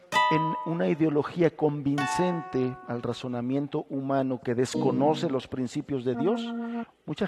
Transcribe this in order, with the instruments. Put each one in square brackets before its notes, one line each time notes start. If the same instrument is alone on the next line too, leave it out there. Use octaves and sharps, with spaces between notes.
[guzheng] D#5 A5 B5
F#4 A5
[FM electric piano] C#3 G3 B3 D#4 A#4
[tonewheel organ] A#3